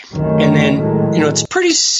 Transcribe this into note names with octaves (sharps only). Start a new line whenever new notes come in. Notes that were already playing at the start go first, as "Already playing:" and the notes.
C2 F#2 D#3 A3 C#4
A2 D#3 F#3 G#3 A3